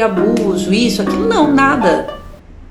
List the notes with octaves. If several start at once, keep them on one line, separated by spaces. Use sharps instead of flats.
F3 G3 G#3 D#4 F4 F#4
G3 B3 C#4 D#4 F#4
B2 F3 A3
G4 C#5 D5 F5 G#5 A5
D5